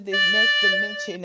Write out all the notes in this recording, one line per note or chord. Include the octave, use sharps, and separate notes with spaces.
D5